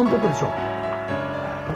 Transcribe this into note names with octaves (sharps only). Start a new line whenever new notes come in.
C#2 C#3 F#3 C#4 E4 C#6
G#5
A5
E5
G#2 F#3 C#4 E4 F#5
E5
F#2 C#3 G#3 D4 C#5
D5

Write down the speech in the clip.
un poco el soga. No